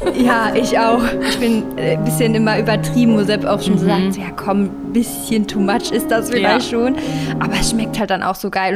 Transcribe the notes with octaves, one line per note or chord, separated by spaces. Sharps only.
C2 C5
C3 C#5
C2 D#5
C2 C#5
C#5
C2 C5
C3
C2
C2
D#3 D#5
D#3
F#2
D#3
C5
D#3 C#5
F#2
F#2 C5
F#2
C#2 G#4
C#2
C#2
C#2
C#3
C#2
C#3
C#2
C#3
C#3 F#4
F4
C#3
D#4
F#2
C#3
F#2
F4
C#3
D#4
F#2
D#3 C4
D#2
D#3 C#4
D#3
C#4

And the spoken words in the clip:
Ja, ich auch. Ich bin ein äh, bisschen immer übertrieben, wo Sepp auch schon mhm. so sagt, ja komm, ein bisschen too much ist das vielleicht schon. Aber es schmeckt halt dann auch so geil.